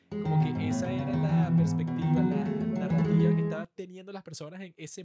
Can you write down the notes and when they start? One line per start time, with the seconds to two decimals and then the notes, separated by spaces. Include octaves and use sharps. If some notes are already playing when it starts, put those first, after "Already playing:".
0.11 G#3
0.25 D#3
0.40 B2
0.55 G#2
0.70 A2
0.84 B2
0.98 C#3
1.13 D#3
1.29 E3
1.43 B2
1.58 G#2
1.87 B2
2.02 D#3
2.16 F#3
2.31 G#3
2.45 A3
2.60 A3
2.75 F#3
2.90 E3
2.98 A3
3.04 G#3
3.19 G#3